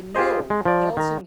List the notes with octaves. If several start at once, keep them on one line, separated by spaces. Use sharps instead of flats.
F4 G4 G#4 C5 D#5
G#3
F3 D5
D#3 A#5